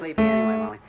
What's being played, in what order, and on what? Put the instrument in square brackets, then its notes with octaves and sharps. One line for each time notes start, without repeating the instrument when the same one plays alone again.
[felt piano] A3